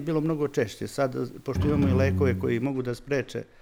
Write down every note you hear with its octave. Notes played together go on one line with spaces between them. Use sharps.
F#2
D3
F3
B2
F#2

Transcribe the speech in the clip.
bilo mnogo češće. Sad, pošto imamo i lekove koji mogu da spreče